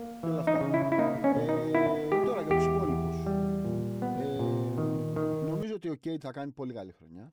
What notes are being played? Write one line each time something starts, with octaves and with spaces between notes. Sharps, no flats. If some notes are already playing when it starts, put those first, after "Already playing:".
Already playing: A#3
E3
D#4
C#3
E4
E4
A#3 D#4
C#4
B2
D#4
B3 E4
G#3 G4
E2 G4
E2
G3
A#2
B3
A#2
D#3
D#3